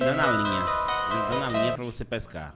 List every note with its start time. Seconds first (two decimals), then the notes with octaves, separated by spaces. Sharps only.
0.01 C5 E5
0.14 E5
0.23 B4 D#5
0.45 C5 E5
0.67 B4 D#5
0.88 D#5 F#5
1.11 C5 E5
1.32 B4 D#5
1.50 D#5
1.54 C5 E5